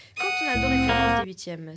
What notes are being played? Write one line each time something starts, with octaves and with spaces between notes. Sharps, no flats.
F#5 D#6
C2 A2 C4
A#3